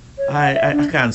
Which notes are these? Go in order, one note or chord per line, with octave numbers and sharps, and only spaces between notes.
C#5
F#5
E5
D4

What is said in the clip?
I, I, can't